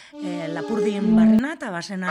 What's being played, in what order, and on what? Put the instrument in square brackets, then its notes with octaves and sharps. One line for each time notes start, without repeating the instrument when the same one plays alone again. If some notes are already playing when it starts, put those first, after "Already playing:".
[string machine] D4
G#4
A3